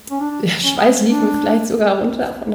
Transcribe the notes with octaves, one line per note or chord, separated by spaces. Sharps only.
C#4
D4
D4
C#4
B3
D4